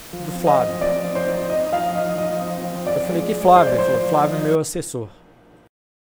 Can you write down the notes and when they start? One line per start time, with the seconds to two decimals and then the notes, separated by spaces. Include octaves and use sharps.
0.13 F3
0.35 C4
0.47 D#5
0.59 F3
0.81 F3 D5
1.04 C4
1.15 C5
1.26 D#4
1.49 D#4 D#5
1.73 F3 F5
1.95 D#4 D#5
2.18 F3 D#5
2.42 C4
2.64 C4
2.87 F3 D5
3.10 G#3
3.33 G#3
3.55 F3 C5
3.67 D5
3.79 F3 C5
4.01 F3
4.24 D#4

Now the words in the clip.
do Flávio. Eu falei, que Flávio? Ele falou, Flávio, meu assessor.